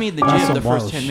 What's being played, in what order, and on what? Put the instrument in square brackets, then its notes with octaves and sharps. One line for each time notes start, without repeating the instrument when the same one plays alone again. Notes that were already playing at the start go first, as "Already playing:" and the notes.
[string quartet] G3 C#4 [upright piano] D6